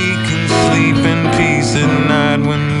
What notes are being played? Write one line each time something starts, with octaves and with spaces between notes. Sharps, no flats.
E4 F#4 G#4 B4 E5 F#5
A#2 D3 A#3 C#4
A#3 B3 D#4 F4 E5 G5
D2 E3 B3 C4 D4 A#4
A3 C#4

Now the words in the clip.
can sleep in peace at night when